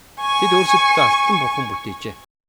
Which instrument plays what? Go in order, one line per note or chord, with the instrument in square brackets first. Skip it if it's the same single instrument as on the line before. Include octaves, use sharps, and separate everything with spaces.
[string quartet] G#5 C#6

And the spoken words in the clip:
Тэд өөрсөддөө алтан бурхан бүтээжээ.